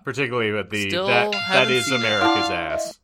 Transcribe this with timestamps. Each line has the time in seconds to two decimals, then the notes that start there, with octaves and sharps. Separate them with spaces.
1.33 F5
2.21 D4 E4 F4 F#5
2.70 D#5 E5